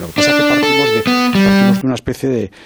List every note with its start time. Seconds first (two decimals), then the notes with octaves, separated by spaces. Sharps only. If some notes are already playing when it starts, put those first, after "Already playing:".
0.18 D4
0.63 A4
1.07 B3
1.35 G3